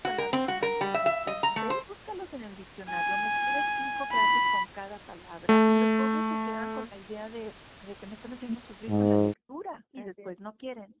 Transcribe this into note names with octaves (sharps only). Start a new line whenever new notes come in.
F#4
A#4
C4
F#4
A#4
G3
E5
E5
D#5
A#5
A3
C5
G#5
B5
A3
G#2